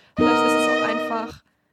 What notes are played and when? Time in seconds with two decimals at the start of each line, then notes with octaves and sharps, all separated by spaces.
0.19 B3 D#4 A#4 D#5